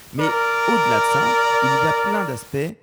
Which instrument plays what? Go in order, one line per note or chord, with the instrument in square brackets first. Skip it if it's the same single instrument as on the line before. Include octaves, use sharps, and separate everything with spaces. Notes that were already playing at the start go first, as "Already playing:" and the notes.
[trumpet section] A#4 D5